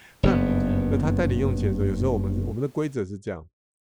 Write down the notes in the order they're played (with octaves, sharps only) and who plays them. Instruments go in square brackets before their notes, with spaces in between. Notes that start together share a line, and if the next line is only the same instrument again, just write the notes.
[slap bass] F#1 G2 B3